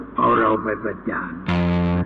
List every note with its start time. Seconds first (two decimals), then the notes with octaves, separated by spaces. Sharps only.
1.48 F2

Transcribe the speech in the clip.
เอาเราไปประจาน